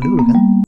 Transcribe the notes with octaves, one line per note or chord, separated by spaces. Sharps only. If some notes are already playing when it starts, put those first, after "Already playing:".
B3
A#3
G3